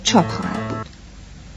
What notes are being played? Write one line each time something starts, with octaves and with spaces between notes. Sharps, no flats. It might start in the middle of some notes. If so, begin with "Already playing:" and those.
A2
A2
F#2
F#2
A2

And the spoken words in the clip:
چاپ خواهد بود.